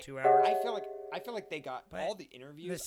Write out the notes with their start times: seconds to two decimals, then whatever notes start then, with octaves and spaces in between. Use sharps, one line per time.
0.24 G4 G#4 C#5 D#5 E5 F#5